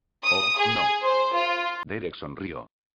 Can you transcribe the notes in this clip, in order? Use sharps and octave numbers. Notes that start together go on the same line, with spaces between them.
D#6
G#4
C5
F4